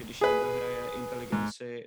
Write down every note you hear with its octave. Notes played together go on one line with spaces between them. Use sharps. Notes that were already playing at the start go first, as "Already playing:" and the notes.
G#4 B4
G#2